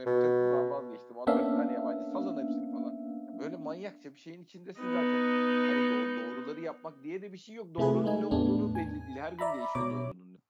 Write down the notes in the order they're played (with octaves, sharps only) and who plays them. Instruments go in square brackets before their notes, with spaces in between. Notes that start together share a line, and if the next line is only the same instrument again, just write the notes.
[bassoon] B2
[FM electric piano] A#3 B3 C#4 D4 E5 F5
[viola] B3 D#4
[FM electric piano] C3 A3 E4 G#4 B4
G#3 A3 D#4 G#5
E2 A2 A3 B3 D4
G#5
D5 E5 A#5 B5
B2 C#5 D6